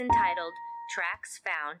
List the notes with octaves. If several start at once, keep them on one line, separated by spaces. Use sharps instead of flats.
A#5